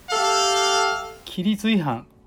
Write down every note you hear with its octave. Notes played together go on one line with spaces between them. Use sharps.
G4 A4 E5 F5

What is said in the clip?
規律違反